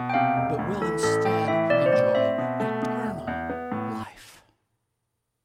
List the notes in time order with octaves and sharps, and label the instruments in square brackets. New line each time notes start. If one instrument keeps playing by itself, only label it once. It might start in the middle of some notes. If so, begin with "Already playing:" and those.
Already playing: [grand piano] B2
[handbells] G5
[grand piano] C3 [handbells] F5
[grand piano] E1
D2
[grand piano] E3 [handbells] A4
[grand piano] A1 [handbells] A4
[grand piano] A2 [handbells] G5
[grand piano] E3 [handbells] E5
[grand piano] B1 [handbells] D5
[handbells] C5
[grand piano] A2 [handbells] D5
[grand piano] C4 [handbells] E5
[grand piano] B2
A3
B2
E1
E2
B3
A2